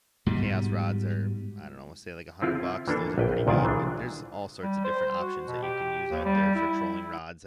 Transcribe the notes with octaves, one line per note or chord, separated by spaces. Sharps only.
G#2 B2 G3
C4 E4 F4 G#4
E3 A#3 D4 A4
A#1 B4 G5
C2 A#2 D#3 F4 D5 G#5
E3 G#3 D4
G3
C5
F#4
B2
G4
D#2
G3
E4